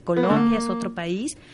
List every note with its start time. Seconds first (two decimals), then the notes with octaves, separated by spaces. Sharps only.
0.17 B3
0.23 A#3
0.30 D3
0.36 A#3